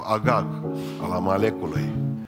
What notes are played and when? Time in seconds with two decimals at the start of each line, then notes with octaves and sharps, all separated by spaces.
0.24 D#3 A3
0.62 C#4 F#4 A#4
1.00 A3
1.38 C#4 F#4 A#4
1.75 A2 D3
1.95 C#3